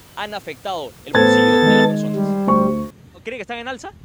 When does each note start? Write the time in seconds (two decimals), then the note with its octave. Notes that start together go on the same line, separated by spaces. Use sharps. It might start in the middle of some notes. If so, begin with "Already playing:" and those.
1.14 A1 B3 A4 C5 G#6 A6
1.62 D#3 G#3
2.15 G3
2.47 D2 C5 C#6